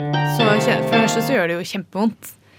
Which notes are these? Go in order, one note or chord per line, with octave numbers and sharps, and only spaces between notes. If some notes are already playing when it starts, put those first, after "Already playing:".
Already playing: D3
G5 A#5
C3 D#3 A3 F5 A5
D#3 A#3 F5 A5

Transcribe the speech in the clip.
så for det første så gjør det jo kjempevondt.